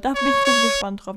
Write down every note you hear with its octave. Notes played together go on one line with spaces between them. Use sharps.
C#5
C#5